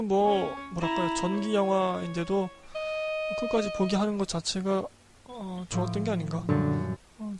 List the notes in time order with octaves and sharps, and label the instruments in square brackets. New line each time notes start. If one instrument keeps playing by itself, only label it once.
[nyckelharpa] C#4 C#5
E4 A#5
C#5
[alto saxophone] D#5
[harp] A2 F3
[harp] F#2 A#2 G3 [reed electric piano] D3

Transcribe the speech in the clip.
뭐, 뭐랄까요, 전기 영화인데도 끝까지 보게 하는 것 자체가, 어, 좋았던 게 아닌가. 어,